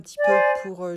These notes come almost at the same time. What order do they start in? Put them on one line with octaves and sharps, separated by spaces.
D5 G#5 C5